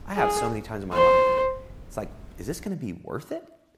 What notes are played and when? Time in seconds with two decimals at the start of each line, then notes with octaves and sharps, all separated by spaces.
0.16 G#4
0.93 C5